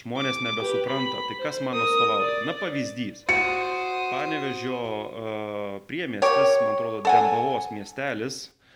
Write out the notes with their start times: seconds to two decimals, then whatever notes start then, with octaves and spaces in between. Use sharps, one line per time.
0.17 D6
0.60 G4 B4
0.90 B5
1.39 C5
1.74 A#4 D#6
2.21 D5
3.29 F#4 C5 D#6 C#7
6.22 G4 A#4 C#5
7.05 A4 F#5 G#5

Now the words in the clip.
Žmonės nebesupranta, tai kas man atstovauja. Na, pavyzdys. Panevežio uh, priemestis, man atrodo, Dembavos miestelis,